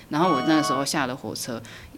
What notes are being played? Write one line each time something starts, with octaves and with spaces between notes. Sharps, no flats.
A3 D#5 F#5 C#6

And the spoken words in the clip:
然后我那个时候下了火车，